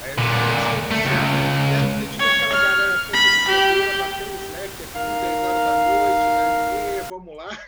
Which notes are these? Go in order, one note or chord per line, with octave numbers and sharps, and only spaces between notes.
A#2 D3
A3
C#2
C#5
F6
B5
G4
D#4 A#4 F5